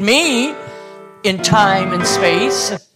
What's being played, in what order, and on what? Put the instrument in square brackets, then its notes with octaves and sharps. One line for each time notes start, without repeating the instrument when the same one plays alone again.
[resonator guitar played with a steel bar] E3 G3 A4
[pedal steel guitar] F3 A#3 E4 [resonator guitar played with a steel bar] F4
[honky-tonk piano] G1 C7 [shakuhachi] D#6
[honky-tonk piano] A1 A3 G6 [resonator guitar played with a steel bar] C4 B4 [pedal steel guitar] F#4 E5 [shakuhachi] G4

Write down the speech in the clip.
me in time and space,